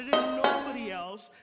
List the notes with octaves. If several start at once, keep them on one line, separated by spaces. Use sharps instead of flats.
D#4
C#4